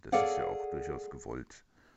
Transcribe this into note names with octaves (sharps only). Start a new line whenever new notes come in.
G#4 A4 C#5 D5 F5 F#5